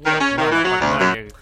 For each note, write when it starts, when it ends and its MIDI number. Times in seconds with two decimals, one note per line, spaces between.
0.06 0.19 51
0.20 0.33 61
0.38 0.49 51
0.52 0.64 52
0.64 0.81 54
0.81 0.95 38
1.00 1.11 42